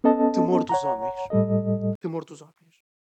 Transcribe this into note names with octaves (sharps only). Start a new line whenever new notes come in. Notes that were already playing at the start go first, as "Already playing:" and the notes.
B3 C#4 A4 D#5 A5
C#5 F#5 A#5
A2 G3 A4 D#5